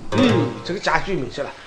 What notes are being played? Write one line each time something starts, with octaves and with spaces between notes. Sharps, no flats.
G#2
C#3
D3
A#2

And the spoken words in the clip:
咦，这个家具没事了，